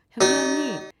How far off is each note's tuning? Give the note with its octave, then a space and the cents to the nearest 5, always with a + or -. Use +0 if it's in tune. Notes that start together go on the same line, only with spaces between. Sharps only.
D#4 +0 G4 -45 D5 -30